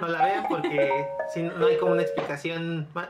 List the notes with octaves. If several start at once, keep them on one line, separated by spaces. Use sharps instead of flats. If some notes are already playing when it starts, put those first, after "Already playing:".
G5
G#5
C#5
A#5
D#5
A#4
C#5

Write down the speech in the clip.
no la vean porque si no hay como una explicación